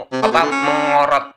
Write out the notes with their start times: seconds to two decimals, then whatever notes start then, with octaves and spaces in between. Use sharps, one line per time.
0.12 C3
0.22 A3
0.32 B2
0.42 D3
0.51 C#4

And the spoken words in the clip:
apa mengorot